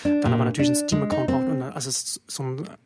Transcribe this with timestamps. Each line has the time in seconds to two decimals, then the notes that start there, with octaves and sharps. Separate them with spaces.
0.05 D4
0.25 A#2
0.59 D4
0.92 G#3
1.12 D#4
1.28 C4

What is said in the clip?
dann aber natürlich einen Steam Account braucht und also es ist so ein,